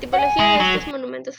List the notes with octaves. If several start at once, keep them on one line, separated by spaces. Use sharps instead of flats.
F#5
G#5
G#3
F#3